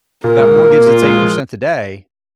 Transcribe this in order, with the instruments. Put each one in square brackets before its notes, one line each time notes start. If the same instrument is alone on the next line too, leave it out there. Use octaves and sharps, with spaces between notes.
[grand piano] A#2 [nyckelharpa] A#4
[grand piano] G#3
A#2
A#3
[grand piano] A#2 [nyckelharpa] F4
[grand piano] G#3
F3